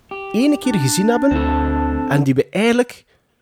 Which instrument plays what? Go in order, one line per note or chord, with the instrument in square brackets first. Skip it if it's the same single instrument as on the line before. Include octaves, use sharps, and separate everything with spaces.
[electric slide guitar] G4
[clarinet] D4
[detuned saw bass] D2 [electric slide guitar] C4 A4